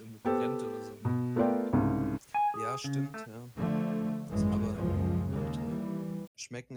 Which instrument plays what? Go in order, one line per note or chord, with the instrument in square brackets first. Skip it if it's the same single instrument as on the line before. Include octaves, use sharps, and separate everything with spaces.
[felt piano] B3 G4 A4 C5
B2
A3 B3 F4 A#4 D5 G5
C2 G#2 C#3
[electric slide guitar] G#5
G#4
C#3
A3
[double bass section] D3 F3 A3
G#1 F#2 E3 G#3
C#2 F#2 F3 G#3
D#2 C#3 G#3 A#3
E3 G3